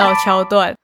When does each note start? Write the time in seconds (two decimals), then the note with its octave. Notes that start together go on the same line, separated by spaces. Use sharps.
0.01 B5
0.05 A5
0.08 D6